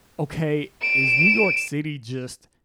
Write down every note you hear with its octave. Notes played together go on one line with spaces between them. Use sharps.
D7 E7